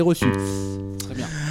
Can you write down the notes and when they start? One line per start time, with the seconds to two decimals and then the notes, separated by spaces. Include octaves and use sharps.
0.22 G2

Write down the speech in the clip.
reçues. serait bien.